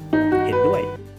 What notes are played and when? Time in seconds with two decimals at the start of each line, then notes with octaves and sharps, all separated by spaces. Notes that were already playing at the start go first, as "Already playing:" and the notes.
Already playing: D#3
0.13 D#4
0.32 F#4
0.52 B4